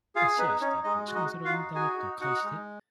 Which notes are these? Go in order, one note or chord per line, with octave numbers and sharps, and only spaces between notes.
F4 G#4 F5
B3 D#4 B4
C#4 D#4 C#5
G#3 D#4 D#5
F#4
D#4 D#5
F#4
F4 F5
D#4
F#4 G#4 G#5
D#4
D#4 F#4 F#5
G#3